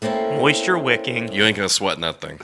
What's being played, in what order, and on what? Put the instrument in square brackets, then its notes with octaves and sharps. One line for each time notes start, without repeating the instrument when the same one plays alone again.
[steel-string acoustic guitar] A3 A#3 C4 C#4 E4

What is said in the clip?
moisture wicking. you ain't gonna sweat in that thing.